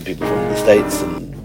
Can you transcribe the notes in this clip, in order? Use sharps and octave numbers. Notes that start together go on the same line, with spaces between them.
C2 A#2 G#3 D#4
F4
D#4
F2 D#3 G3 D4
D4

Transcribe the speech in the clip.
people from the States and